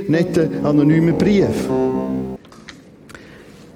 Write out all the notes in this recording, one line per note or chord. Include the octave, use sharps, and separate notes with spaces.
F#3
A#1
C#2
C#2
D#3
A#1
F#1
D2
C2
C3
C2